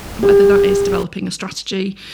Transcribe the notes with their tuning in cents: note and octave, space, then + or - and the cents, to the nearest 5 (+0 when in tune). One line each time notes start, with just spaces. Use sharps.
G4 +35